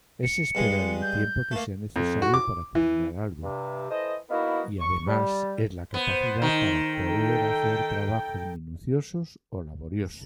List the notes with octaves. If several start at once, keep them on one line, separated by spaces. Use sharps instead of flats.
C#7
G2 G#3
G6
A3 A#3
F2
F#4
D6
E3
G2 C3
E3 A4 C5 D#5
A#3 B3 D#4 E4 F#4 A#4
C#6
G3
B3 C5
D#3
A4 G5